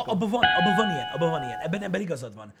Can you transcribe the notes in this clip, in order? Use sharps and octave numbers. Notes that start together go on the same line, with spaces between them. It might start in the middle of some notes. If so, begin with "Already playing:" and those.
F#5 G#5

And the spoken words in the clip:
A, abban van, abban van ilyen, abban van ilyen. Ebben, ebben igazad van.